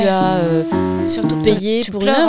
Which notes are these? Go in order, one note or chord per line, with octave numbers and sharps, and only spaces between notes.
D#3
E4
F#2
E4
D#3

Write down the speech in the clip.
tu as euh, Surtout que payée tu pour pleures une heure.